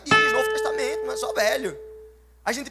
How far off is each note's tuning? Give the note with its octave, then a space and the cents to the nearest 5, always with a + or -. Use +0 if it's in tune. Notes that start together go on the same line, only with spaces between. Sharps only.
A4 -20